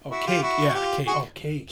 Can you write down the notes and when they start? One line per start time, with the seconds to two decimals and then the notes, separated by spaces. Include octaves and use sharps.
0.11 E4 F#4
0.27 F4 G4
0.42 E4 F#4
0.68 F#4
0.74 F4 G4
1.07 F#4 G#4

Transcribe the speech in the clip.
Oh, cake. Yeah, cake. Oh, cake.